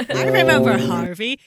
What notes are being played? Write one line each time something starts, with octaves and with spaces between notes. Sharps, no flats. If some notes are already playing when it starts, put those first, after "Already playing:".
C3 F#4
A#2
C#4